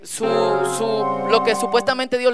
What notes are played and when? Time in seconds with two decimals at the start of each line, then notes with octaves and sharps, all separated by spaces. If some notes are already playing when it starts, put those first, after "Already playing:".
0.23 C#3 F#3 C4 G#4 F6
0.99 G3 F#5 C6